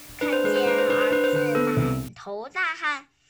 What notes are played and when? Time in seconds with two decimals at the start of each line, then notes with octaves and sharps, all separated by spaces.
0.21 D4 B4
0.33 C5
0.44 G#3 B4
0.56 C5
0.66 D4 B4
0.78 C5
0.89 D4 B4
1.01 C5
1.11 D4 B4
1.24 C5
1.33 D3 B4
1.55 B3 A4
1.77 C2